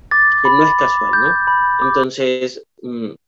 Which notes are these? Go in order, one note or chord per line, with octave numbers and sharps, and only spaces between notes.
D6 A6
B5
D6
G6
B5
D6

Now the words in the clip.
que no es casual, ¿no? Entonces, mm,